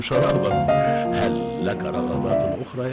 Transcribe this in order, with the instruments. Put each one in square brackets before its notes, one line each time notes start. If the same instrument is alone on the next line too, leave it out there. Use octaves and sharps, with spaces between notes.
[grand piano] C#3 C5 D5
F#3
D2 F5
C#3 D#5 F5
A#3
F3
A#3
A#3
F#3
F#3
B3
C#2
D3 D5 E5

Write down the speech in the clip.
شرابا. هل لك رغبات أخرى